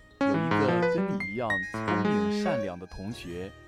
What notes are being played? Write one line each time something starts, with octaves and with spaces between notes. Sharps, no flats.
C#4
E3
G#2
F3
B4
G3
C7
A#6
A2
G#2
G#3
C#5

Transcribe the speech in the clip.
有一个跟你一样聪明善良的同学，